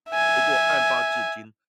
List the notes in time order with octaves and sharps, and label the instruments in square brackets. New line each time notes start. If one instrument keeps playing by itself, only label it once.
[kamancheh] E5 G#5